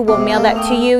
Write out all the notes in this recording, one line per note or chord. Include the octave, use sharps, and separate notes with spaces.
C3 B3 D6
A3 A#3 A4
G5 D#6 F7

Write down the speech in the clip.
We'll mail that to you.